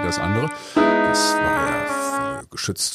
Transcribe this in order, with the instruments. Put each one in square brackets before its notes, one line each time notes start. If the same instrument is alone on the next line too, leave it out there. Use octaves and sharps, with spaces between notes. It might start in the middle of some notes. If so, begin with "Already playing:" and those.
Already playing: [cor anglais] D4
[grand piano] G#3 B3 E4 [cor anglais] D#4
[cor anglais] C#4
D4
C#4
C#4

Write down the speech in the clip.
das andere. Das war ja geschützt